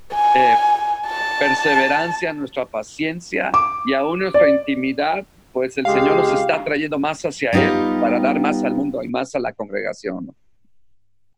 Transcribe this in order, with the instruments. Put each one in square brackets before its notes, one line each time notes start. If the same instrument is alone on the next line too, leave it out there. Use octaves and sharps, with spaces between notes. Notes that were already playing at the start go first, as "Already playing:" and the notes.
[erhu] G#5
A5
[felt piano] D6
[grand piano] D5
[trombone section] C#2 G#3 G4 [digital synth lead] F5
[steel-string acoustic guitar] G3 B3 D#4 F4 G4